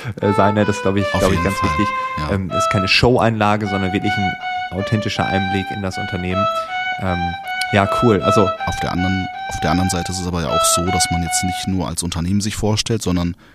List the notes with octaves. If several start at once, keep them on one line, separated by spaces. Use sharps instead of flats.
A4
B4
D5
C5
E5
F#5
F#5
F#5
D5
G5
F#5
E5
F#5
G5
F#5
E5
E5
G5
F#5
G5
E5
F#5
F#5